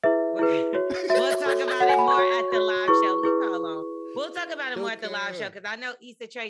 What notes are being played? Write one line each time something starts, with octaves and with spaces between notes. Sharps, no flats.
E4 G#4 B4 E5
E4 G#4 B4
F#4 C#5
F#4 C#5 E5
F#4 A4 C#5
F#4 A4 C#5 F#5
G#5
B5
C#6
F#4 C#5
F#4 C#5
E4 G#4 B4 C#6
E4 G#4 B4